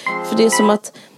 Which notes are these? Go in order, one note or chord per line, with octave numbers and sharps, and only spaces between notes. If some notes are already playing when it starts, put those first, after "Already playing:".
F3 G#3 C4 C6
B5